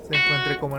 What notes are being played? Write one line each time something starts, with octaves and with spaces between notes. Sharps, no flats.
F#4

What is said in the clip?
se encuentre como